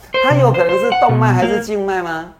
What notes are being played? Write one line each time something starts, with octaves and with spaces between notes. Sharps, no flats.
C5
C3
C5
C5
F#5
B2
A#3